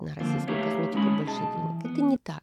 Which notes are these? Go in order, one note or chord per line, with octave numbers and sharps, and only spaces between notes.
D3 F3 A#3 C4 F4
A3 D#4 G4 B4 C#5 F5
F#2 G#3 C#4 D#4 C#5 B5
B1 G#4 D#5 A5
E3
B3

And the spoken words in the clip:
на российскую косметику больше денег. Это не так.